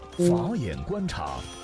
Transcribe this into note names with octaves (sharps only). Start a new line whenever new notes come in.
F3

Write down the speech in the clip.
法眼观察，